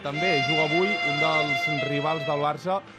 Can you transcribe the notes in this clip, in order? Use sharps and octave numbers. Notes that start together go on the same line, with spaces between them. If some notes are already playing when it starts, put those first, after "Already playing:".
F5
F5
E5